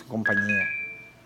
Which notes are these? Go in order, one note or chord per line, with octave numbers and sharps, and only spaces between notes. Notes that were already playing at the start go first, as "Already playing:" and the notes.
G#6
G#6
D#7
D7